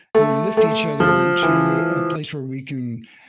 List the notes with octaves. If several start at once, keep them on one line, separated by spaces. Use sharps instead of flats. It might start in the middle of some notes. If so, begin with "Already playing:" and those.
A3
A3
F3
E3